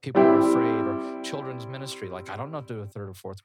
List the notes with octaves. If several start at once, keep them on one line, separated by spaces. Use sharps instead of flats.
G3 C4 E4 G4